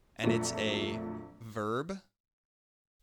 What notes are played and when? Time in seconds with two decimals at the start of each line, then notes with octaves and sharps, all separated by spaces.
0.24 A#1 F2 A#2 F3 F#3 A3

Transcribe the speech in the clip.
and it's a verb.